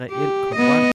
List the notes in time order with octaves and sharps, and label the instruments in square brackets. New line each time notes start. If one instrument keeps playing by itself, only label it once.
[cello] G4
B3 D#5